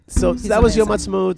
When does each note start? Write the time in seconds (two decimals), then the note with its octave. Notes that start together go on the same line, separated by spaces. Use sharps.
0.16 B3
0.62 D4